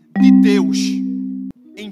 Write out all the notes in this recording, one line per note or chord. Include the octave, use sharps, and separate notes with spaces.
G3 C4